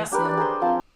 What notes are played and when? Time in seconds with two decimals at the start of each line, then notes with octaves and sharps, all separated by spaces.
0.12 D4 G4 A#4 B4
0.25 D5
0.37 G#4 A#4 C5 C6
0.61 F3 C4 F5 A5